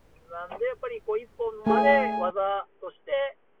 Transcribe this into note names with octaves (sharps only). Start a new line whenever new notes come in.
A3 G#4 G#5